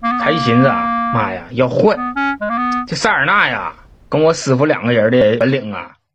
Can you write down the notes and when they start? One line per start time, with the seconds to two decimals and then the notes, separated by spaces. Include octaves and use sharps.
0.03 A#3
0.12 B3
0.20 A#3
1.95 B3
2.16 C#4
2.41 G#3
2.50 A#3
2.58 B3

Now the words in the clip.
他一寻思啊，妈呀，要坏！这萨尔纳呀，跟我师傅两个人的本领啊